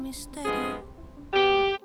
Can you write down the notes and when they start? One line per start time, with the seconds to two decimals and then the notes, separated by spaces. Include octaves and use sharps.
0.45 G2 F3 G#3 B3 G#4
1.33 B2 B3 G4